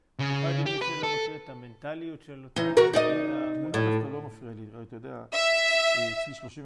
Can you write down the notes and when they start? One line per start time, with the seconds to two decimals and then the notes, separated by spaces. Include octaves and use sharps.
0.19 C#3
0.66 G4
0.81 B4
1.03 A4
2.56 E3 D#4
2.77 F#4 A#4
2.93 D#4 D5 D#5
3.74 A2
5.33 E5